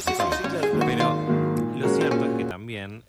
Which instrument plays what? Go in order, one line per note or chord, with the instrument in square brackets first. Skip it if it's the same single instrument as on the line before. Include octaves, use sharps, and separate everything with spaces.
[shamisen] F#4
F4
D#4
[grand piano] G#1 [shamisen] C#4
[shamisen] G#4
[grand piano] G#2 D#3 F#3 A#3
[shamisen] F#4
[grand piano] G#1 [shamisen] F4
[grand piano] G#2 D#3 F#3 A#3
A#2
G#3 C#4 F#4 A#4
[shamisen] C4
[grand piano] A#2 [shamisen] C#4